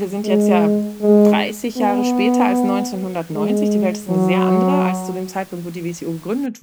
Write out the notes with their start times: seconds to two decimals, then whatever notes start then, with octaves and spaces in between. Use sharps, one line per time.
0.24 G#3
1.02 G#3
1.78 B3
3.32 G#3
4.09 F#3